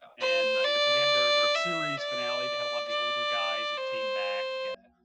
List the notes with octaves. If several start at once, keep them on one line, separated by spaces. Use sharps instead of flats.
C5
D5
E5
D5
D5
C5